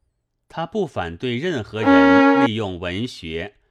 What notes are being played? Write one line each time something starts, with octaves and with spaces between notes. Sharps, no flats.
C#4 A#4